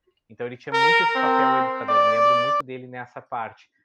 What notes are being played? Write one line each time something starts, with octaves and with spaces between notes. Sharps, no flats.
A#4
C4
D5